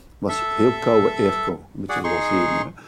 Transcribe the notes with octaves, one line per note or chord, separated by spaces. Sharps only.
A4 E5
F#4 G#4 D5 F#5
D#4 G#4 C6 C#6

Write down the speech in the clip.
was heel koude airco. Een beetje zoals hier nu. Hè.